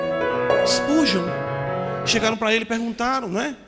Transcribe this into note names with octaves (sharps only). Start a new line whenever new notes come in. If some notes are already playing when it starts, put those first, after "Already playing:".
Already playing: E3 B3 C#5
E4
B4
B2
F#3 C#5
B3
E4
A3
C#3
C#3
F#3
A3
C#3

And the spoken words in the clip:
Spurgeon, chegaram para ele e perguntaram, não é?